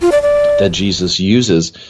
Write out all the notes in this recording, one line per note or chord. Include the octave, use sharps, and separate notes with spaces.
F4
D5
D5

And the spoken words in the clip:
that Jesus uses